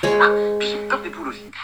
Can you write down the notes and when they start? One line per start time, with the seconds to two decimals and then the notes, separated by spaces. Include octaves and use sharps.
0.03 G#3 C#5